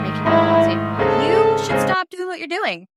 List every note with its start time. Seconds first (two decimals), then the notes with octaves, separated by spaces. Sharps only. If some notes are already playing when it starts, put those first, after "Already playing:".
Already playing: G#2 D#3 A3 D#4
0.26 G#2 D#3 A3 D#4 E4
0.99 C#3 G#3 C4 D#4 A4
1.70 C#3 G#3 C4 D#4